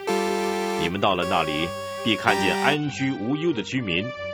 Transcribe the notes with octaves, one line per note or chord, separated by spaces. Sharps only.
G3 F4 A4
C#5
G3 G4 A#5